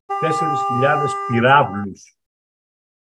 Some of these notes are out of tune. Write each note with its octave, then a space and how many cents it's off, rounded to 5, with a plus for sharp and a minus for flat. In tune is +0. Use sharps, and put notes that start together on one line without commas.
G4 +25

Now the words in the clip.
4.000 πυράβλους